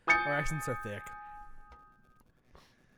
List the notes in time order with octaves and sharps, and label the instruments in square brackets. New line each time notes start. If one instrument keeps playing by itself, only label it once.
[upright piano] G#5 D#6 G6 A6 C#7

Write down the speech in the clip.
Our accents are thick.